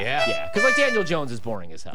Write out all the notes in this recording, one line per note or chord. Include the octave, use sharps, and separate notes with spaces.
E5
D5